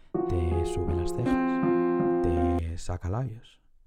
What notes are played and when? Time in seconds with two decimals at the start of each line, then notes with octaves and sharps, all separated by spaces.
0.14 F3 F#4
0.51 F3 G#4
0.88 F3
1.26 C4
1.63 F3
2.00 F3
2.37 C4 F4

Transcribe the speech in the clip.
te sube las cejas, te saca labios.